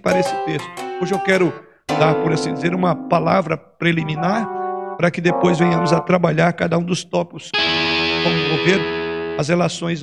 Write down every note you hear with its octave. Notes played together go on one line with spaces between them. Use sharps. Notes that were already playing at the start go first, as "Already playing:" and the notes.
G#4 C#5
G4 C5 E5
F3
C4 F#4
G4
D3 A3
D#3 B3 C4 D4 F4 A4
G3
G3 F#4
G3 A#3 C4 C#4
F4 A4 D5 F#5
E4 G#4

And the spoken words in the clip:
para esse texto. Hoje eu quero dar, por assim dizer, uma palavra preliminar para que depois venhamos a trabalhar cada um dos tópicos que vão envolver as relações